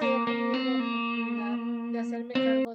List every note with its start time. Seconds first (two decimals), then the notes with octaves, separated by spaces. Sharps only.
0.02 A#3
0.27 A#3
0.54 C4
0.80 A#3
2.35 C4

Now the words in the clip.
había tenido la oportunidad de hacerme cargo